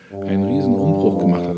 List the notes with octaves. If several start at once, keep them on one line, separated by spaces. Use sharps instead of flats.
G2
G2
F2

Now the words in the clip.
einen riesen Umbruch gemacht hat.